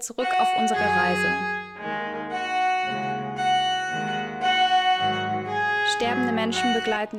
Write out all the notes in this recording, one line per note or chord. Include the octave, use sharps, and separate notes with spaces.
F#4 F#5
F#2 D#3 F#3 G#4 G#5
D#2 D#3 G#3
F#4 F#5
D#2 C#3 G#3
F#4 F#5
D#2 D#3 G#3
F#4 F#5
G#2 D#3 F#3
G#4 G#5
G#2 F#3
F#4 F#5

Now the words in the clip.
zurück auf unsere Reise. Sterbende Menschen begleiten